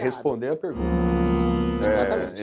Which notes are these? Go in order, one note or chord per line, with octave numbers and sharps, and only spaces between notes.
C#2 F3 F#3 A#3 B3